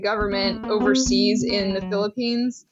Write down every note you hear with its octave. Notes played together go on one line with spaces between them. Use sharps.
C4
B3
A#3
A3
A#3
B3
C4
B3
A#3
G#3
G3
F#3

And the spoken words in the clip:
government overseas in the Philippines.